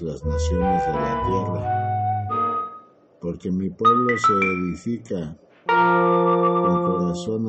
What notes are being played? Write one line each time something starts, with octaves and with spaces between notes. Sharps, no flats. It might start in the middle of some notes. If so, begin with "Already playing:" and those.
D#2 B4
B1 G5
E3 A#3 B5
G#2 B2
G#2 F#5
B1 A#3 D#6
D#6
B6
E6
D7
F3 A#4 D6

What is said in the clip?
las naciones de la tierra, porque mi pueblo se edifica con corazón